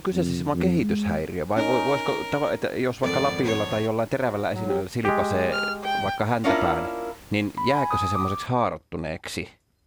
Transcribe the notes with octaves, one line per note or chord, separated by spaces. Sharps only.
F2
F2
G#3
C#4 D#4 A#4
G#1 F2 A4 D5
C#5
F#4
F#3
G4
G#3 G4
F6
G5
A#3 C#4 D4 E4 F4 A#4
B5
G#5
D#6
D6